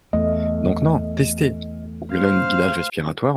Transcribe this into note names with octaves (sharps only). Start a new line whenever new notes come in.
E2 A3 D#5
C5 F5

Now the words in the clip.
Donc non, testez le même guidage respiratoire.